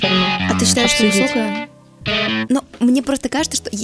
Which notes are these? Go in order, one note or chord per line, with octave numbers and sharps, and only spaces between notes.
F#3 G#4
F#2
D4
G#3 A3
A2